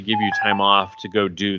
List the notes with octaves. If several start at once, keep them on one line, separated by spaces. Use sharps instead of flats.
G#5
G5
G#6
G5
A5